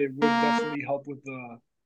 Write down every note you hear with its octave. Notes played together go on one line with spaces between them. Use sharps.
A#3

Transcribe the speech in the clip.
It would definitely help with the